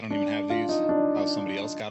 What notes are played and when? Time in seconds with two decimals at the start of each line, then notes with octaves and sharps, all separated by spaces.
0.10 D4
0.50 F4
0.69 D#4
0.89 D4